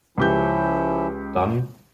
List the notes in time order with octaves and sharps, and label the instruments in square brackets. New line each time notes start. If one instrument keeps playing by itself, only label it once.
[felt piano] C#2 G4 G6 [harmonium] F3 C#4 E4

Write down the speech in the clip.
Dann